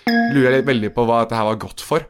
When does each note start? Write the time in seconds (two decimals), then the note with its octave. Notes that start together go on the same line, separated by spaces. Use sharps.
0.07 A#3 G#6